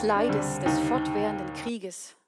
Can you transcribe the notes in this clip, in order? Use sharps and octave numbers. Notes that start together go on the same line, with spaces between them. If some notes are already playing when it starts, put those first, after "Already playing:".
Already playing: D#2
D4
D3 G3 C4
D#2 D#4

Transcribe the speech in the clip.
Leides, des fortwährenden Krieges,